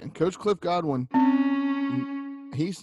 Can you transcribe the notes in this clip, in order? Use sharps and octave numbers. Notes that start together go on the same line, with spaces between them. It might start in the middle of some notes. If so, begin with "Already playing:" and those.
C4 C#4